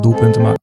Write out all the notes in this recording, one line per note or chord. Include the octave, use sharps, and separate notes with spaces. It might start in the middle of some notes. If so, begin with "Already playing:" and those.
Already playing: G#3
C4 A4
C4